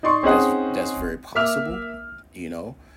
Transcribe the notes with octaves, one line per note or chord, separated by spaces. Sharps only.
D#4 D5 C6 C#6
C4 C#4 D#4 G#4 D#5 F#5
A#3 E5 D6 F6 F7